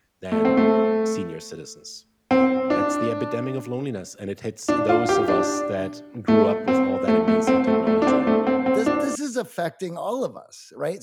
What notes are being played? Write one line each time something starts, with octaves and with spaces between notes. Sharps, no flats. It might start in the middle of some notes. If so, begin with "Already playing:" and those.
A3
C4
A3
C4
D4
D4
F4
G4
D4
A3
C4
A3
A3
C4
A3
A3
D4
C4
A3
C4
C4
D4